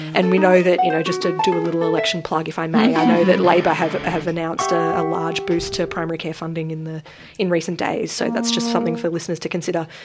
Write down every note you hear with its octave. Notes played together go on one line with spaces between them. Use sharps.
A4
D#4
D#5
F#5
C5
F#4
F#4
A5
G#4
E4
A4
E5
D#4 F#4 F#5 B5
C#2 D3
G4 E5 F#5 C#6
A#3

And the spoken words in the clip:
And we know that, you know, just to do a little election plug, if I may, I know that Labor have, have announced a, a large boost to primary care funding in the in recent days. So that's just something for listeners to consider